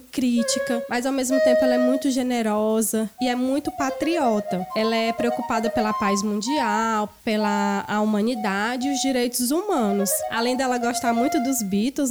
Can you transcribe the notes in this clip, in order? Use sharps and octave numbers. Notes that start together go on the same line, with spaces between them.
C#5
C5
C#5
D#5
F#5
F#5
F5
C5
C#5
D#5
F5
D#5
F5
F#5
C6
C6
C6
F5
D#5
F#5
A#5
F5
D#5
F#5
C6
A#5
A5
F#5
F#5
F#5
F5
C#5
D#5
F#5
A5
F#5
F#5
F5
F5
F5
F5